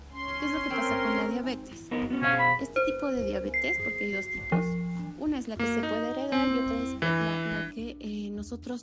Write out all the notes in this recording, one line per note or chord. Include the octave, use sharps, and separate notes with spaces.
C#4 C6
C4 A#4
B3 D#4 A#4
B3 C#4
B2 C#4 C5 F5
B5
C5
C7
F3
A#3
D#4
C4
E3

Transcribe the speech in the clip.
¿Qué es lo que pasa con la diabetes? Este tipo de diabetes, porque hay dos tipos, una es la que se puede heredar y otra es que la, que eh, nosotros